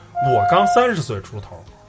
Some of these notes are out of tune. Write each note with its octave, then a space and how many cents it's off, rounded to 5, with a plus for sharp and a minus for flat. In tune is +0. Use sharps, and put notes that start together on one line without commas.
F5 +20